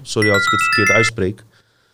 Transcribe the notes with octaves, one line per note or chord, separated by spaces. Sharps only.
B6
F6
E6
E7
A6
C7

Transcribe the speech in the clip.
Sorry als ik het verkeerd uitspreek.